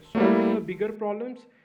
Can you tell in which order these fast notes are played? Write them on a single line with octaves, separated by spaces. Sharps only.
A3 A#3 G3 E4